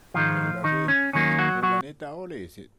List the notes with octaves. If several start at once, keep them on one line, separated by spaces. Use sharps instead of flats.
G#2 D#3 F3 G#3 F4
D#3 D#4
C#4
D#2 D#3 F#3 A#3 C#4
F#3 F#4
F#3 F#4